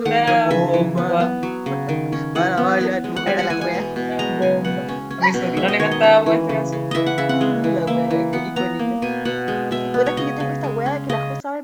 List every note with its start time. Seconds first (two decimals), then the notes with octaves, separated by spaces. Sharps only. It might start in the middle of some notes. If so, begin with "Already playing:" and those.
0.05 D#3 F#5
0.27 D#3 G#5
0.51 C#3 E5
0.74 E3
0.98 B3
1.20 B3
1.43 F#3
1.66 C#3
1.89 D#3
2.12 C#4
2.35 E3 F#5
2.57 B3
2.81 B3
3.04 G#3
3.16 F#5
3.27 G#3 G#5
3.39 F#5
3.50 E3 G#5
3.61 G#5
3.74 B2
3.96 B2
4.19 G#3 A#5
4.42 C#3 G#5
4.65 B2 F#5
4.89 C#4
5.11 C#4
5.34 B2
5.57 G#3 E5
5.68 D#5
5.80 D#3 C#5
5.91 D#5
6.03 C#4
6.26 E3
6.49 C#3
6.73 C#3
6.91 E3 D#5 E5
7.06 F#5
7.18 C#3 E5
7.29 F#5
7.41 G#3
7.64 E3
7.87 A#3 E5
8.11 E3
8.33 B3 F#5
8.56 B3 A#5
8.79 A#3
9.02 B2 G#5
9.25 B2 F#5
9.48 G#3
9.71 B2 E5
9.94 B3
10.06 C#5
10.17 C#3 D#5
10.40 C#3
10.64 G#3
10.86 C#4
11.09 C#3 D#5